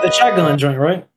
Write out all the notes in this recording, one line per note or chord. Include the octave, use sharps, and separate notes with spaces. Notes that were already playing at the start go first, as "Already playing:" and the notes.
Already playing: C#3 F#3 B4 D#5
C#3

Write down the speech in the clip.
the shotgun joint, right?